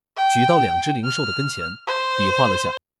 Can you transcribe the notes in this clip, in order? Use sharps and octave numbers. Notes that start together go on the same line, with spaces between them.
G5
F6
C5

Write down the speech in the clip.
举到两只灵兽的跟前，比划了下，